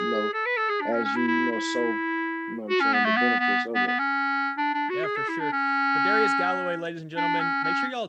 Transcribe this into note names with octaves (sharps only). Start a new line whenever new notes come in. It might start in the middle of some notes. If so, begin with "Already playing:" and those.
Already playing: G#4
A4
B4
A4
G#4
D4
C#4
C#4
E4
E4
E4
F#4
C#4
B3
A3
B3
B3
B3
B3
C#4
D4
D4
F#4
G#4
A4
E4
D4
C#4
D4
C#4
C#4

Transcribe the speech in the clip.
you know, as you, you know, so you know what I'm saying the benefits of it. Yeah, for sure. Ladarius Galloway, ladies and gentlemen, make sure y'all